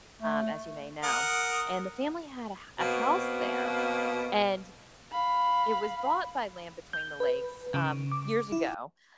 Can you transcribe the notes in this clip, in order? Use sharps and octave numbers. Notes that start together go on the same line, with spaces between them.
A3
A#4 F#5 D#6
B2 A#3 C4 F#4
F5 B5
G6
B4
C#3
D6
E4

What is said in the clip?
um, as you may know and the family had a, a house there and it was bought by land between the lakes um, years ago